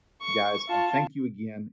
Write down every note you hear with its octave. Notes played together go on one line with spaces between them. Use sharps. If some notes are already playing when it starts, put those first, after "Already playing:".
C#6
F4 A5